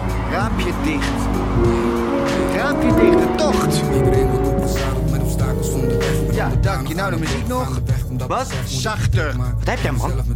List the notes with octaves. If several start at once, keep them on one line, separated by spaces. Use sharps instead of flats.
F#2
A#3
F#2
C#3
A#3
F#3
A#3 F4
A#3
C#4
F#3
C#3
D#4
A#3 E4
F4
F3 F#4
G#3
F#4
D3
C#4 G4
F#4
C#4 G4
C#4
F#2
D#3
F#2
G3 A4
A#4
A4
F#2
A#4
D#3
D4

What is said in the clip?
raampje dicht. Raampje dicht, de tocht. Iedereen wordt opgezadeld met obstakels onderweg. Ben Ja, onderdanig dank je. Nou, de muziek weg, nog? de weg, Wat? Zachter. Wat heb jij, man?